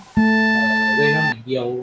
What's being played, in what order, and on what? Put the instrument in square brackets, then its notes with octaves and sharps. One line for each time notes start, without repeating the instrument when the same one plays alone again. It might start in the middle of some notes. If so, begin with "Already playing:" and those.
[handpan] A3 [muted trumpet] A5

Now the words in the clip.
เอ่อ Venom อย่างเดียว